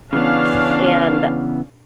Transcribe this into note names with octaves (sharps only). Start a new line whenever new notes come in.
C#3 E3 B3 C#4 D4 F5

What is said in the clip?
And